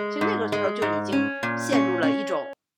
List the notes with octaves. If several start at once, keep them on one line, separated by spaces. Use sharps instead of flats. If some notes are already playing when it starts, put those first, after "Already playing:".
Already playing: G#3
G#2
G#3
G#2
C#4
A#2
C#4
C#4